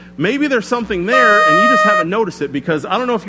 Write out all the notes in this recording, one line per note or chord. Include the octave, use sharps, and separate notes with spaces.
D#5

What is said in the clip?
maybe there's something there and you just haven't noticed it because I don't know if